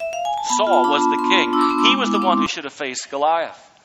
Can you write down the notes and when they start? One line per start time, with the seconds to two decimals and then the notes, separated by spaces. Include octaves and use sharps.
0.00 E5
0.13 F5
0.25 G#5
0.38 A5
0.50 B3 B5
0.67 F4
0.73 A5
0.84 D4 B5
1.01 B3
1.19 B3 C6
1.36 F4
1.53 D4 E6
1.61 D6
1.70 B3 C6
1.78 D6
1.88 G#3
2.05 E4
2.15 D6
2.22 C4 C6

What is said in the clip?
Saul was the king. He was the one who should have faced Goliath.